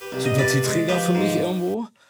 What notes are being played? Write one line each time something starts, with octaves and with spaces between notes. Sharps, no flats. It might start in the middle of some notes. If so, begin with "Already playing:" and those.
Already playing: G4 B4
C2
D#5
C2 B4 D5
G#3
F3 G4 B4
G#2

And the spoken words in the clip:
Sympathieträger für mich irgendwo